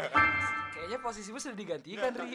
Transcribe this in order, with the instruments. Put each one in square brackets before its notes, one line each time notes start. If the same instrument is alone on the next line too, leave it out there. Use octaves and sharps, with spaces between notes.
[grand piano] D6 E6 G6 A6 C7 D7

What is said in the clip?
Kayaknya posisimu sudah digantikan, nggak, Ri.